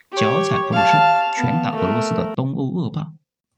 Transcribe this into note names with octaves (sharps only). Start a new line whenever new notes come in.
G4 C#5
F5 A5
B3
A3 A#4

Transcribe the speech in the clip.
脚踩普鲁士、拳打俄罗斯的东欧恶霸。